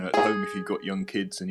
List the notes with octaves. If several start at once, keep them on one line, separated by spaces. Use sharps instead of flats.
G#4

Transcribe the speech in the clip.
know, at home, if you've got young kids and